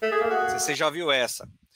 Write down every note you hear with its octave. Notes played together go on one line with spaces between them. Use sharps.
A3
G#4
A#3
F#4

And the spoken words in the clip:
Você já viu essa?